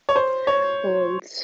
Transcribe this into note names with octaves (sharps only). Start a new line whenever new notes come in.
C#5
C5
C#5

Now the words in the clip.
und